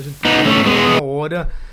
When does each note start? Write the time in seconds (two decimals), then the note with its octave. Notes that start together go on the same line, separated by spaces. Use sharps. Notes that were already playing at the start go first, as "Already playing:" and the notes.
0.25 B3 D#4
0.46 A3 C#4
0.66 G#3 B3